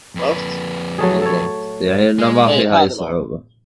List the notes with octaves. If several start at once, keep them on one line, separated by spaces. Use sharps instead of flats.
F2 B4
F#3 A3 G#4
A4 C#5
G#3